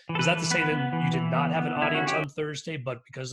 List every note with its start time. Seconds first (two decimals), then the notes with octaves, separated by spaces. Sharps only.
0.09 E3
0.15 A4
0.19 B4
0.31 E3
0.51 B3 B4
0.72 B3
0.93 E3
1.13 E3
1.34 B3
1.55 B3
1.76 D3
1.82 E4
1.95 C#4 F#4
2.07 G4